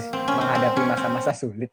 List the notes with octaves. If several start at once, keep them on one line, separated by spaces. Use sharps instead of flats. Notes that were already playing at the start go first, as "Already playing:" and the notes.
Already playing: A#3
C4
C#4
C4
C4
C#4
C4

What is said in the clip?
pas menghadapi masa-masa sulit